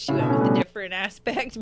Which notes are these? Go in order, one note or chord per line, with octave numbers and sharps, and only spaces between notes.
A2 C#3
B2 D3
A3 C#4
G3 B3